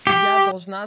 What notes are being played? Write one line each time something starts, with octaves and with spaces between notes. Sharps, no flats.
G4